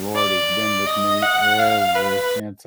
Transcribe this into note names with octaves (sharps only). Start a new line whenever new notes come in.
D5
D#5
F#5
F5
B4